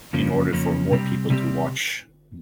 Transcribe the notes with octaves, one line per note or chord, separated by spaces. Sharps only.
F2 C#3 F3 A#3 C#4
F2 C#3 F3 A#3 C#4
C3 G3 C4 G4
C3 G3 C4 G4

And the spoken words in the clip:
in order for more people to watch